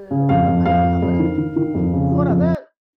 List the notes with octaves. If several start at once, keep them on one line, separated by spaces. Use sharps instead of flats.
C#3
F2 F5
F2
F2 F5
F2
F2
D#3
D#3
D#3
F2
C#3
F3
F2